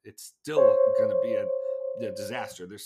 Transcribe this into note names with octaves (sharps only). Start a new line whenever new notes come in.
C5 C#5